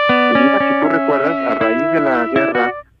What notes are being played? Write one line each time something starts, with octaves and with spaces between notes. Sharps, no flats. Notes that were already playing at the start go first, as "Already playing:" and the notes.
Already playing: D5
B3
C#4
C#4
E5
E4
E4 D5
F#4